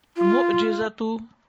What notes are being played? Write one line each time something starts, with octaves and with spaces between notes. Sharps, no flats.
F4